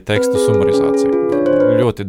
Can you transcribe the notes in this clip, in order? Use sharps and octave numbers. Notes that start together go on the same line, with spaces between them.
C4 B4
G#4
G#4
C#4
G#4
F4
D4 C#5
C5
D4
B4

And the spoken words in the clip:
teksta sumarizācija. Ļoti